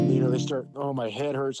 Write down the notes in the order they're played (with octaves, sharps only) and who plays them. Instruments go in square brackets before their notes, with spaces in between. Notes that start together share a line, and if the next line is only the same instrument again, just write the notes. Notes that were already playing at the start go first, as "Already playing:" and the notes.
Already playing: [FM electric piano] C#3 F3 A3 D4 F4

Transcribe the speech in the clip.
And, you know, they start, oh, my head hurts.